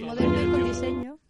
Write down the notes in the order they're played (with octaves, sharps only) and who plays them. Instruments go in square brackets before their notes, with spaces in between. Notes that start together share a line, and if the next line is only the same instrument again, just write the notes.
[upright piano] E2 G2 [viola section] F4